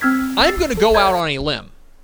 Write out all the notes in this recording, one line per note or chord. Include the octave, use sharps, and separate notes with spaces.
C4 E6 F6 G#6 B6
E6 A6 C7
A4
C#5 E5 A#5 G6 G#6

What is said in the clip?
I'm going to go out on a limb